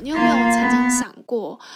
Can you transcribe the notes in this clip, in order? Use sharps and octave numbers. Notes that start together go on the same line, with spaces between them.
A#3 F4
B3